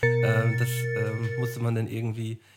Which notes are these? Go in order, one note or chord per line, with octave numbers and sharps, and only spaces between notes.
B2 A#4 A6 C#7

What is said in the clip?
Ähm, das ähm, musste man dann irgendwie,